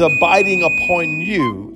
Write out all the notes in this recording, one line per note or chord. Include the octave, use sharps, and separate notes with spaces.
D#7
C6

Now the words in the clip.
abiding upon you.